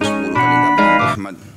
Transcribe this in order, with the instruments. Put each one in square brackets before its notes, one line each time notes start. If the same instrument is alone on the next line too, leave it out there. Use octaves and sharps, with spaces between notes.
[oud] G#3 C#4 [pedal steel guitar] D#4
[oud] B2 [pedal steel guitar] D4 F#5 [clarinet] B5
[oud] G#3 D#4 D5 [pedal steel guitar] B4 F5
[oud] D2 B2 E3 [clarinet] D6